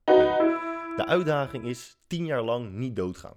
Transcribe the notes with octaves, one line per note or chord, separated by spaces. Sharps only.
D#4 F#4 B4
E4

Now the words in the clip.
Weet ik niet. De uitdaging is tien jaar lang niet doodgaan.